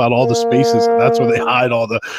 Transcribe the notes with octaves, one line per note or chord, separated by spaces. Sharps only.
A#3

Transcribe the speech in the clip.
out all the spaces and that's where they hide all the